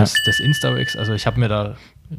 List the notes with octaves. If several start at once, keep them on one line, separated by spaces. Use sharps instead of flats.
A6 F#7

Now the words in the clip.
das, das Instawex, also ich habe mir da,